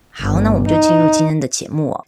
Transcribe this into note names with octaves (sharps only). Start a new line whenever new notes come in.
G1
D#4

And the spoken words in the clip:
好，那我们就进入今天的节目哦。